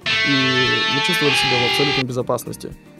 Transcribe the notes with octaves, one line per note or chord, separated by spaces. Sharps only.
A3
G4 G#5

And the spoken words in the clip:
И мы чувствовали себя в абсолютной безопасности.